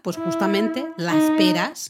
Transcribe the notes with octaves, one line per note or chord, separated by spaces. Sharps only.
E4
D#4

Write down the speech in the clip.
pues justamente las peras,